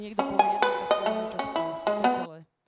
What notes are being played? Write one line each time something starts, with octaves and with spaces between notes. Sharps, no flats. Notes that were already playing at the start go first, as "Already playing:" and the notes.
C#4
G#5
B4
D#5
A3
C#4
E4
G#3
B3